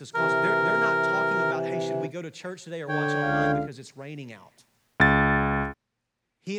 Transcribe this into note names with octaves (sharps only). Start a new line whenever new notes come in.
C3 E3 A#4
D3 C#5 G5
C#2 F5
C#2 A6